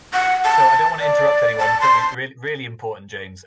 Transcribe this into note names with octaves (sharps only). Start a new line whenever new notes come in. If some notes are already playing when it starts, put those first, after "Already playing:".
F#5
A5
D5
A5
C6